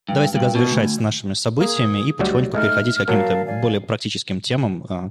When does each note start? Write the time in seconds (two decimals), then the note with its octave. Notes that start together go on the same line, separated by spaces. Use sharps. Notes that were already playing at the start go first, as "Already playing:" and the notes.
0.09 G2
0.35 G2
0.55 B2
0.71 D2
1.61 A#3 G#4 D#6
2.19 D2 F#3 G3 D5 D#5
2.55 G#3 A3 D#4 F6
3.08 F#3 A#3 A#4 F5 A5
3.45 D5 F5 G#5